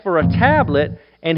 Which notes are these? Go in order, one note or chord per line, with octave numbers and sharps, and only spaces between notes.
A1 F2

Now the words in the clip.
for a tablet, and